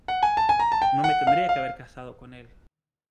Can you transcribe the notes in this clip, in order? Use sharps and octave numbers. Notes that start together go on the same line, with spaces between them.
F#5
G#5
A5
G#5
A#5
A5
G5
F#5
F5
F5